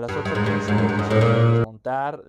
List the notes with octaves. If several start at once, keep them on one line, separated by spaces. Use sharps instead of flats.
G2
G2
G#2
G2
G#2
F#2
G2
G#2
A2
A#2